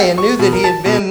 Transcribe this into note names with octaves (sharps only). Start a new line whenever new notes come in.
C#6
B2
A#4
A5
B2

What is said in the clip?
and knew that he had been